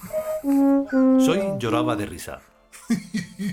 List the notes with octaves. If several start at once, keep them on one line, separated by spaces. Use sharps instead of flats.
D#5
C#4
C4
G3
D#4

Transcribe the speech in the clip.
Soy lloraba de risa.